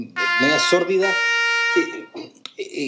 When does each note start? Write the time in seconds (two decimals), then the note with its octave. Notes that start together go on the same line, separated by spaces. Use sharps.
0.18 F4
1.04 A#4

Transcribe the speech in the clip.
media sórdida eh,